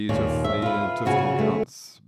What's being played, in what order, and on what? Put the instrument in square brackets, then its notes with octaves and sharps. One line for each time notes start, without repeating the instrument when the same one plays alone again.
[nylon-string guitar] D#2 A#2 C#5 D5
E5
F4 B4
A#2 C#3 F#4 G#5
A3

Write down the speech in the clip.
ju tuff, det är en tuff konkurrens.